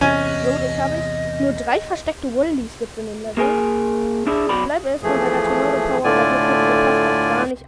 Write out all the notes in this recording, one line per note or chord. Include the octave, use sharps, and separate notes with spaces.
E2 C3 C#4 D#5 G#5
A#3 G#4 A#4 G#5
D4 E4 G#4 D5
B2 F#3 D5 B5
E3 F3 A3 G#4
A2 D3 A3 F4 D5 G#5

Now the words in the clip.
So, dich habe ich. Nur drei versteckte Wollies gibt es in dem Level. Ich bleibe erstmal bei der Tornado Power, weil dir konnten wir fast noch gar nicht